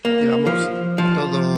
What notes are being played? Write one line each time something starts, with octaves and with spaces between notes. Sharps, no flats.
A#3
F3
F3